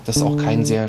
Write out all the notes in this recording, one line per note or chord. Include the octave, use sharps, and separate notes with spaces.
D3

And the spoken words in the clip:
das auch kein sehr